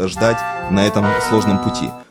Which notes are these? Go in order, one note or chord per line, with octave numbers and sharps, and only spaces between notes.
G4 F5 A5
F3 A5
A3
A#4 B4 D#5 F#5 A#5
B2 B3 E6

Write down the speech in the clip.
ждать на этом сложном пути.